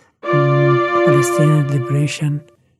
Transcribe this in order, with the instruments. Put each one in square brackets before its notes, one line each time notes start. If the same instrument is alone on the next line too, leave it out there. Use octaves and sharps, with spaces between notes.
[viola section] F4 D5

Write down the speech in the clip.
um, Palestinian Liberation,